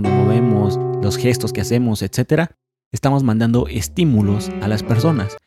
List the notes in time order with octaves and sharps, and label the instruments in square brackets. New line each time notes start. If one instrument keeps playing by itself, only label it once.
[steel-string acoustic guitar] C3 F#4
[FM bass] D2
[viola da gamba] F#3 G3
[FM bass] A2 [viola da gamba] A4 D5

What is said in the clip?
nos movemos, los gestos que hacemos, etcétera, estamos mandando estímulos a las personas.